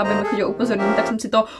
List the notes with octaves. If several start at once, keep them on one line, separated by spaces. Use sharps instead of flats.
G2 D3 A3 C5 D#5 A#5
G#4 A4
D#3
C3 F3 A3
F3 A#3 C#4 G4 A#4 E5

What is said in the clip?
aby mi chodilo upozornění, tak jsem si to